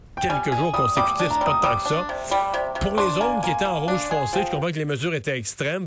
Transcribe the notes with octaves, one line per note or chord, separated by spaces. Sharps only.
G5
G3 G#5
G#4
G3 D#6
G3 D6
D4
A#5
G3
D#6
G3 D6
D4
C3
G3
C3
C3
D4 C6
A#3 G#5
A#3 G#5
A#3
D4
G#4
F3 G5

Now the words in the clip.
quelques jours consécutifs, c'est pas tant que ça. Pour les zones qui étaient en rouge foncé, je comprends que les mesures étaient extrêmes.